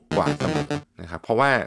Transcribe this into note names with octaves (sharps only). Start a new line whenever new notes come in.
D#2 D#3
D2 D3
C2 C3
D#3
D2 D3
D3